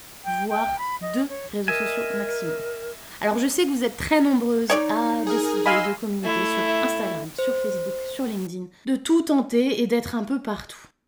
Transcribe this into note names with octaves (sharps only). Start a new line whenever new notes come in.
G5
G5
B5
D#5
C#5
A#4 D#5 E5 G#5
D#4 C#5 D5
G#4 A#4
D#5 F5 G#5 B5 C6 E6
A3 E4
C5